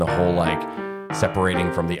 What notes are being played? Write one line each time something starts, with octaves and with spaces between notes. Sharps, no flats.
D2 F4 A#4 D5
A#3 D#4 E4 G4 A4
G3
G#1
C4 G4 A#4